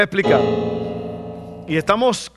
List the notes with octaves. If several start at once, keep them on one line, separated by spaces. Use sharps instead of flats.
A1 F2 A#2 G#4 B4